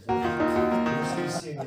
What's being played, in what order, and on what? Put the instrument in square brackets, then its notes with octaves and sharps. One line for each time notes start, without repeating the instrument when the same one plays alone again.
[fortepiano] A#3 [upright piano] F#4
[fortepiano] D#3 [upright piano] F4
[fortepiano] D#2 [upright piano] D#4
[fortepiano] D#2 [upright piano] F#4
[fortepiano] A#3
D#3
C4
F3